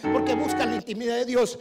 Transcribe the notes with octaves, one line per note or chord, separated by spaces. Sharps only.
F#2 D#3 A4
G#4
F#4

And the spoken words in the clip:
porque buscan la intimidad de Dios